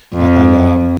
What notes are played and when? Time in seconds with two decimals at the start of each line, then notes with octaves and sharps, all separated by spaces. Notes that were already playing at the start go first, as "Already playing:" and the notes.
0.14 F2